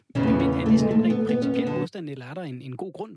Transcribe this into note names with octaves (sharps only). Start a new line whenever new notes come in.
E2 C#3 E3 C#4
A3
B3
C#4
B3
A3
G#3
A3
B3
B3
C#4
B3
D3